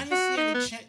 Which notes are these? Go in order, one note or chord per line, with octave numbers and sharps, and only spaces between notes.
F#4
D#4
B3